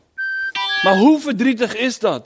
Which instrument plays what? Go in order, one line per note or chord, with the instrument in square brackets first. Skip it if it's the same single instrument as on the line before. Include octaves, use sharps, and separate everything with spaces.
[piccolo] G6
[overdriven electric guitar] G4 [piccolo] B5
[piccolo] G#6